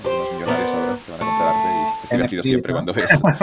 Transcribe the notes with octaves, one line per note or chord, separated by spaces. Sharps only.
G4 C5
B3 A#4 C5 D5
A3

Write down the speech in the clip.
Algunos millonarios ahora se van a comprar arte y es divertido siempre cuando ves